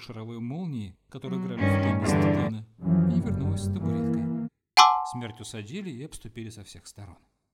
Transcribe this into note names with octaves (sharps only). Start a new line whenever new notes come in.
F#3
G2 D#3 C#4
E2 G2 D3 E3
F#2 E3 F3
F#1 G2 G3
E3 A#3
F#5 G#5 A5 C6 D6 E6